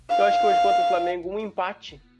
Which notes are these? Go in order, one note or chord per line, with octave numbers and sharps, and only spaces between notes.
F5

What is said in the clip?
Eu acho que hoje contra o Flamengo um empate